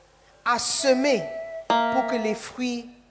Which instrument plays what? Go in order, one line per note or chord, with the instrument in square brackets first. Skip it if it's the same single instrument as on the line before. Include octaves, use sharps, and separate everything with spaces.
[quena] E5
[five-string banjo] A#3 [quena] E5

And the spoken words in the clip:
à semer pour que les fruits